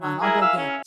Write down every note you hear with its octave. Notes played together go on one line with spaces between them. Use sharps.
F#3
E4 G#4 A#4
E5 F5 E6
C#4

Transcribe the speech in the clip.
on. I'll go get it."